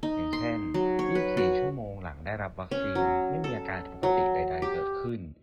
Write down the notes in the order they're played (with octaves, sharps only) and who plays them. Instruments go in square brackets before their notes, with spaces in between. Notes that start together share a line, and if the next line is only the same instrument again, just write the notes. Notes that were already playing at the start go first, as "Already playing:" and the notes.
[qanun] D#4
C6
F#3
C#5
B4
F#4
C#4
F#3
A4
F#3
G4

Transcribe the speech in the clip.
อย่างเช่น 24 ชั่วโมงหลังได้รับวัคซีน ไม่มีอาการปกติใด ๆ เกิดขึ้น